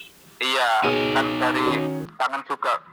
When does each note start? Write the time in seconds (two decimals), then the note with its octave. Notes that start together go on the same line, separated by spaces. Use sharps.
0.84 B2 D#4 G#4 C#5 D#7
1.66 D#3 C#4 F#4